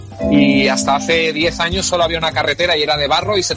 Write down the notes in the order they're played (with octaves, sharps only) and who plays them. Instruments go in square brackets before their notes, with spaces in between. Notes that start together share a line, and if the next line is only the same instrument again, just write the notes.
[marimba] G#3 C4 B4 D5 E5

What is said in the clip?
y hasta hace 10 años solo había una carretera y era de barro y se